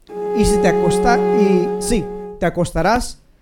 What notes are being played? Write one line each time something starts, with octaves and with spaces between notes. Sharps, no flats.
F#3 G#4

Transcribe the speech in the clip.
Y si te acostas, y sí, te acostarás